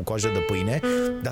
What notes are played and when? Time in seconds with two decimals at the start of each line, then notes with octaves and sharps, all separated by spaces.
0.23 A4
0.83 B3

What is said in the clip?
coajă de pâine, dar